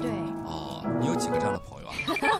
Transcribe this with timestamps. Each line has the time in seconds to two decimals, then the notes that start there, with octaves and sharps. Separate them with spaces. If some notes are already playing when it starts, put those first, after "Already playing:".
Already playing: G#1 G#2 D#3 A#3 C#4 E4
0.84 B1 A#2 A#3 E4
1.00 G#4
1.16 G#4
1.32 B4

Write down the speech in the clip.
对，哦，你有几个这样的朋友啊？